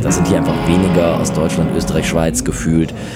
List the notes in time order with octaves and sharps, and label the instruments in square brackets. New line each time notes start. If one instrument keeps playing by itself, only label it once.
[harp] A1
[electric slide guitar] G3 G#3 G#4